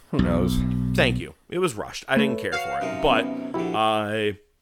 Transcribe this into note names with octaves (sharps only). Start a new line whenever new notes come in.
B1
A3 B4 C#5
F#4 F5
F#2 C3 D#4
B3 C#4
A#1 D3 E4 F#4 G4